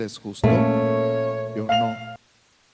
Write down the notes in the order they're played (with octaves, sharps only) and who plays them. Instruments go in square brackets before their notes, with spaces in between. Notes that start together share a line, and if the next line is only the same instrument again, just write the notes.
[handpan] A#2 [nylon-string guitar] A3 [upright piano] A#3 C#4 [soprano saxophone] C#5
[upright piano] F5 F7